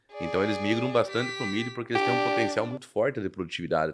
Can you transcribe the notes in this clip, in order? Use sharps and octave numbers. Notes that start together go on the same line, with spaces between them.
G#4 D5
G4 B6
D4 G4 D5